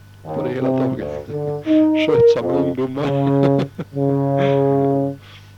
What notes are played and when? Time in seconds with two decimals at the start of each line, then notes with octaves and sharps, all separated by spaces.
0.25 D#2
0.60 C3
0.97 D2
1.30 D3
1.66 D#4
2.09 A#4
2.40 F2
3.01 C#3
3.94 C#3